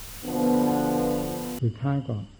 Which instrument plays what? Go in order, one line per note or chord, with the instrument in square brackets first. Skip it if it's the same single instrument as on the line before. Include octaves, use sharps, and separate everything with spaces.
[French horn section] B2 D3 F3 B3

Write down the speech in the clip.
คือท้ายก็